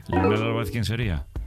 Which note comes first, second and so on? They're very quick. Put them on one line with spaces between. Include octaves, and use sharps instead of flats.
F4 C#4 D#4 A#4 G#4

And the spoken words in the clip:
Leonel Álvarez, ¿quién sería?